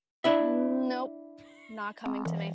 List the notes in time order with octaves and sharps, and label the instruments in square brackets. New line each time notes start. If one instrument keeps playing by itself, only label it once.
[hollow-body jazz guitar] D4 E4 E5